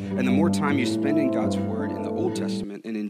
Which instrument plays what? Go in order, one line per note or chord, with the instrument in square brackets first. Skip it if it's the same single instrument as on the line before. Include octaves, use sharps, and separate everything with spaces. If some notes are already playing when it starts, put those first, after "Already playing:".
Already playing: [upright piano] G2
G3
G2
D4
A2
E3
E4
C4
G2
E3
D4
A3
A2
G3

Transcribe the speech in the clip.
And the more time you spend in God's word in the Old Testament and in